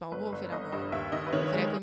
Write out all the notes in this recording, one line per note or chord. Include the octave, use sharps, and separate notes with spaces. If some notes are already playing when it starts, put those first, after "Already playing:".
G1 B4
G1
G1 D#5
G2 D#5
D#2 E5
D#3 D#5
B4
D#3 C#5
G#3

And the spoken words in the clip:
en gros, on fait leur, euh, on fait la